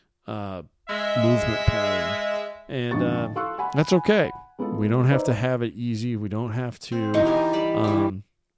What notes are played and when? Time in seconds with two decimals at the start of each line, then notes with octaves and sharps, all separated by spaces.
0.89 G#3 E5
2.91 G#1 F2 D3 C#6 A6
3.36 A4 F5 C6 C#6 E6 F#6
3.58 F#5 G#5 B5
4.59 G#3 B3 F4 A4
5.11 D#4 B4 C5 D5 E5
6.92 C4
7.14 B2 E3 D#4
7.25 G4 A#4 G#5
7.53 G3 D5 B5
7.84 E3 G3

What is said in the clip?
uh, movement pattern. And uh, that's okay. We don't have to have it easy. We don't have to, um,